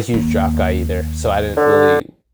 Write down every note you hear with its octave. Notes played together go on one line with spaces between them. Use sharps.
D#2
D3